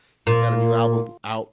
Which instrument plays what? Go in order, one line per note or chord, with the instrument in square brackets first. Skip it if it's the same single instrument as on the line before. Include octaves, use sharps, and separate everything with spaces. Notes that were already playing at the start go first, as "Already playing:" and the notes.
[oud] A#2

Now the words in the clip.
He's got a new album out.